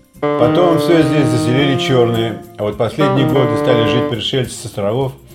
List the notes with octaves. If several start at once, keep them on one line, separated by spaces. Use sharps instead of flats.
D3
D#3
D3
D#3
F3
G3
D#3
D3
D3